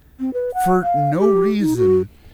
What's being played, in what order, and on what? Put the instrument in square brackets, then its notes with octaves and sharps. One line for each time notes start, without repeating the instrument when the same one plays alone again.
[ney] C4
B4
F#5
F5
G4
D#4
F#4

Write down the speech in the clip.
for no reason,